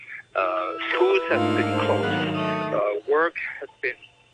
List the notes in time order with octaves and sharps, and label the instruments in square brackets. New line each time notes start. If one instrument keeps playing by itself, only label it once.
[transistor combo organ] E4
[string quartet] B4
[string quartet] G#2 A#3 F5 [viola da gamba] A3 D4 D#4 [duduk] F4
[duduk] C5
[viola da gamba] D#3 [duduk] F#3 [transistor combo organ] B3 F#4 F#5
[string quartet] A3 [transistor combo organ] D#6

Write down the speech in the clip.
Uh, schools have been closed, uh, work has been